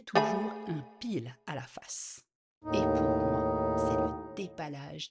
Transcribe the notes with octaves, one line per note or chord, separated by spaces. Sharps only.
A3 G#4 B5
D#2 A2 D#4